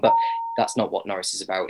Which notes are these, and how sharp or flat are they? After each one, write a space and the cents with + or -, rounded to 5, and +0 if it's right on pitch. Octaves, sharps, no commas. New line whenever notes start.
A#5 -25